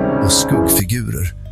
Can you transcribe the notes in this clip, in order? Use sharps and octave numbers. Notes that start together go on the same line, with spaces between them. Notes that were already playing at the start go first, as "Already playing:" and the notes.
Already playing: C#2 C3 D#3 G3 C#4
C#4
F#2 C#3 E3 C4